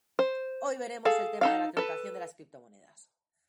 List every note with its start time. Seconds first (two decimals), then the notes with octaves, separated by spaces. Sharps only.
0.19 C5
1.05 G#4 A4 F5
1.41 D#4 A4 F5
1.77 A4 B4